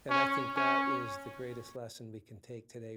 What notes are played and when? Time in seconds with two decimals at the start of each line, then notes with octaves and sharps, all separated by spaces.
0.10 C#4
0.56 C#4